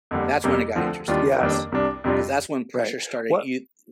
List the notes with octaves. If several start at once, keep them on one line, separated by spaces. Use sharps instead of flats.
F2 D3 G3 A#3
F2 C3 G3 A#3
D2 D3 F3 C4
D#2 D#3 G3 D4 F4
F2 D#3 G3 A#3 D4
C2 C3 G3 D4
F2 C3 G3 D4 F4